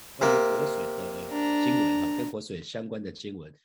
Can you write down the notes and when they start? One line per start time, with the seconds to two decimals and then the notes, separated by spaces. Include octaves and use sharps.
0.21 C3 A#3
1.31 D4 A#5